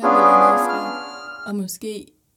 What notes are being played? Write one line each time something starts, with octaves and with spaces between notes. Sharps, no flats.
B3 C#4 D4 F4 G#4
F6